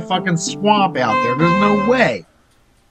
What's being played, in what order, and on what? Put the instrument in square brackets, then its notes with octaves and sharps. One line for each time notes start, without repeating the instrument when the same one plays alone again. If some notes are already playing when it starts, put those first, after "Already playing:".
Already playing: [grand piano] A3
G3
D3
D3
[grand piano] B3 [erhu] C5
[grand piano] D#2 [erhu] C5
[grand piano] C#4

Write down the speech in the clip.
fucking swamp out there. There's no way.